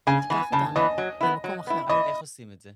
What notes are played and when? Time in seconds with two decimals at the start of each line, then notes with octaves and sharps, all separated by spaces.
0.07 C#3 G#5
0.30 E3 B3
0.52 C#3 A5
0.76 E3 B3 D#5
0.98 F#3
1.21 B3 E4
1.44 F#3
1.67 B3 E4
1.89 E3 D#5